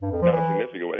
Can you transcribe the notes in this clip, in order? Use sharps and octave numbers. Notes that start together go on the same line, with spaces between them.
G2
F2
F3
E3